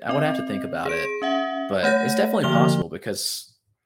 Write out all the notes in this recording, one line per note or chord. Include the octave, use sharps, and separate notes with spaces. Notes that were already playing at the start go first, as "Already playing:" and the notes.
C4 D#5
G#4 D7
C#4 E5 F#5
A3 C#5 F#5 G6 A#6
D3 F3 A#3 F6 F7 G7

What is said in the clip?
I would have to think about it, but it's definitely possible because